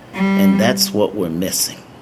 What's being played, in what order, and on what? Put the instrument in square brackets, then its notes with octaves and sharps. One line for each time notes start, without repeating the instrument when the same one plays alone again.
[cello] G3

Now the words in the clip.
and that's what we're missing.